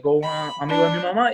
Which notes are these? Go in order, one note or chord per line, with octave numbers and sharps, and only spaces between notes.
B5
D4